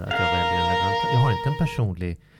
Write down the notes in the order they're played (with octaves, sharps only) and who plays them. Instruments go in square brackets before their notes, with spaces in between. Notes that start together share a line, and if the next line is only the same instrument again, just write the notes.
[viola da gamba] A#4 [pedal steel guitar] F5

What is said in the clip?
att jag väljer en leverantör. Jag har inte en personlig